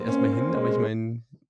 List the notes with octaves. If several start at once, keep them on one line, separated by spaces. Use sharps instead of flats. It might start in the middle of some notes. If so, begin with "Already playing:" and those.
Already playing: A#3 C4
C#4
C4
G#3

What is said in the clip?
erstmal hin, aber ich meine,